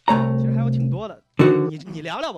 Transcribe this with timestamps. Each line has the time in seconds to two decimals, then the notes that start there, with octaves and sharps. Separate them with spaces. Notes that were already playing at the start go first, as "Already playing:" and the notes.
0.08 C2 A3 C#5 A#5
1.39 D3 D#3 F3 F#4